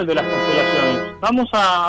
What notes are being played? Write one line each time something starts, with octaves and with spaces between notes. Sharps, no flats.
F3 G#3 E4 B4